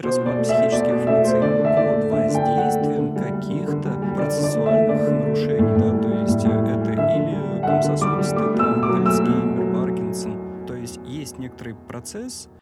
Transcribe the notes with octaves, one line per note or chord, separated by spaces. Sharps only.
B2 C5
B2
D5
A3
E5
A3
B2 D5
B2 D5
A3 E5
A3 C5
D3 D5
D3
E5
A3 D5
A3
D3 E5
D3
G5
A3
F#5
A3
D3
D3
G3
G3
D3
D3
G3
G3
D3 D5
D3
D5
A3
E5
A3
D3 D5
D3
A3
A3
A2
A2
G3
G3
A2
A2
G3
G3
D3 E5
D3
G3
G3
F#5
D3 E5
D3
G3 D6
G3
A3 D6
B2
E6
B2
D6
F#3
A3 E6
B2
B2
F#3